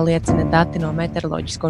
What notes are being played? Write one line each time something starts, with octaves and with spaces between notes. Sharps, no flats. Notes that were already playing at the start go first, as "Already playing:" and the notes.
D2 G#2 B3 F4